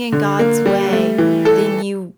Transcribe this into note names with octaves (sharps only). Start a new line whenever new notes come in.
D3
A#3
G3
A3
E3
A4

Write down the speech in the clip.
in God's way, then you